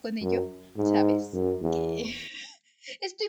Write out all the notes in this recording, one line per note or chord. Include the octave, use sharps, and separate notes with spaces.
F#2
G#2
F#2
E2